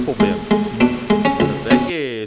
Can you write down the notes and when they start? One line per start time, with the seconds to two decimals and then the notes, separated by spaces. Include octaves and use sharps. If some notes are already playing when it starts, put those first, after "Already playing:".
Already playing: B2
0.20 G#3
0.51 G#3
0.80 B2 D4
1.10 G#3
1.25 C#4
1.40 C#2
1.71 B2 C#4